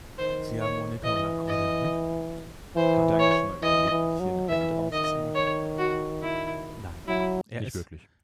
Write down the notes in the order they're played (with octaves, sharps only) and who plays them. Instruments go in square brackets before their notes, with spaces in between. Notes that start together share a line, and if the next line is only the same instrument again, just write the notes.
[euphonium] D#3 [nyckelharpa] C5
[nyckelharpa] C#5
[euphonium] E3 [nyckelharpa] D#5
[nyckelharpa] D#5
[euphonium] E3 [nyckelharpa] C5
[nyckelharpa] C#5
[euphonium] E3 [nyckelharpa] D#5
[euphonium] E3
F#3
[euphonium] E3 [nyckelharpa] E5
[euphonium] D#3 [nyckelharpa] D#5
[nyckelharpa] C#5
F#4
E4
[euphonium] F#3 [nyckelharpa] E4